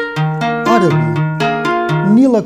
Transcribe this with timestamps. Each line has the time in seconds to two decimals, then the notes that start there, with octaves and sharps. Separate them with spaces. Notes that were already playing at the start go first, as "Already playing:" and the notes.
Already playing: A#4
0.16 D#3
0.41 A#3
0.66 F4
0.90 D#3
1.16 D#3
1.40 A#3 G#4
1.65 F4
1.89 D#3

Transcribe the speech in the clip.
Ara bé, ni la